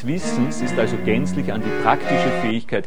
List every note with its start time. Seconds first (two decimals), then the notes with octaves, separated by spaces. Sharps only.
0.20 D#3 A3 A#3
0.60 B2 F#3 F4
0.99 F#2
1.60 D3 F#4 G#4
2.01 F3 C4 F#4 C5 D#5 F5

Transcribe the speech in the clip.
Wissens ist also gänzlich an die praktische Fähigkeit